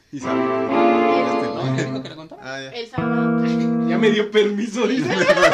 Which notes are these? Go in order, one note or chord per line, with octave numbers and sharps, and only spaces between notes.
C4 E4 G4 A4
A#3 C#4 D4 F4 G#4 A4
C3
E3 A#3